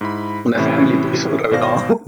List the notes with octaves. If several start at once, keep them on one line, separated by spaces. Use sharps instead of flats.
G#2 E4 B5
A2 C3 E3 C#4 E4
G#1 B2 C5 D5 F5 A#6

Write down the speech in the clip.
உன்னை ஃபேமிலி போய் சொல்ற விதம்.